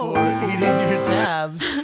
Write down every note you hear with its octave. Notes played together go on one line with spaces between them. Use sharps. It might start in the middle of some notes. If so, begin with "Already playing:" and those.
A2 G5
G3 C4
A2